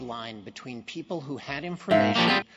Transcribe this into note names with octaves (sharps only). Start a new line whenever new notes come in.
G#2 E5 F5
F3 G3 A#3
G3 B3 C4 F4 G#4